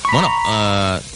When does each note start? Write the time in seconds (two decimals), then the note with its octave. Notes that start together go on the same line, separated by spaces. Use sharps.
0.05 C#6
0.09 B5
0.13 A#5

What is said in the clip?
Bueno, eh,